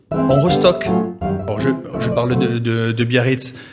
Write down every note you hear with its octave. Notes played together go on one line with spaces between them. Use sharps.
E3 G#3 C4 E5
E5
D3 G3 B3 F5
E5
A2 F#3 A3 C#4 F4
F#2 D#3 G3 F5
E5
E3 G#3 C4 F4
C#3 F3 A3 E5
D#5
D5
C#5
C#3 F#3 A3 C5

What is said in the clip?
on restocke. Alors je, parle de, Biarritz,